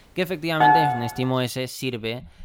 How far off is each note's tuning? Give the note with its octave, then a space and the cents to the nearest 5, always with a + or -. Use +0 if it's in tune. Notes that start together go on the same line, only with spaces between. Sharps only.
F#5 -10 A5 -40